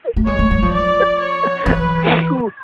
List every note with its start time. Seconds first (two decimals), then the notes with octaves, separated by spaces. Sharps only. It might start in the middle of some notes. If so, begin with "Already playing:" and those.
0.16 A3
0.27 G#3 C#5
0.39 A3
0.51 G3
0.62 F3
0.73 D5
1.21 C#5
1.66 E3 B4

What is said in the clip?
aku